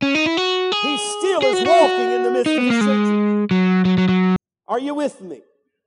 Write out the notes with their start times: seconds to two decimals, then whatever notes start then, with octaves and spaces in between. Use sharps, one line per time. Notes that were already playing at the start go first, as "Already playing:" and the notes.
0.02 C#4
0.15 D#4
0.26 E4
0.37 F#4
0.72 G#4
1.42 G#4
1.53 F#4
1.66 F#4
2.46 D#4
2.58 B3
2.70 A#3
2.81 G#3
3.51 F#3
3.85 F#3
3.98 F#3
4.09 F#3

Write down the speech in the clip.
he still is walking in the midst of his churches. Are you with me?